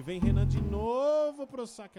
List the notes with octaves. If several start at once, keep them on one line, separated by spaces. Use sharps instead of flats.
F1 B1
D2 D#3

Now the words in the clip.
Vem Renan de novo pro saque.